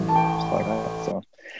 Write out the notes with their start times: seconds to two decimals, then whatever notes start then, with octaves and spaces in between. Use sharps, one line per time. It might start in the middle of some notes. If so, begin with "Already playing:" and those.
Already playing: A1 A2 E3
0.08 A5
0.16 G5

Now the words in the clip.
stuff like that. So